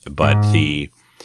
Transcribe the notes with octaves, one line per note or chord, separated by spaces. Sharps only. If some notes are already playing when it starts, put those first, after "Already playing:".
G#2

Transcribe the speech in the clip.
But the